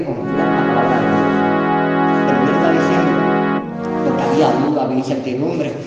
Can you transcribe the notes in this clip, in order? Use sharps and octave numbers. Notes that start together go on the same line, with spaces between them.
E3 G#3 C#4 F#4
D#3 F#3 A#3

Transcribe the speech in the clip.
y confiara en la palabra de Dios. Pero Dios estaba diciendo, porque había duda, había incertidumbre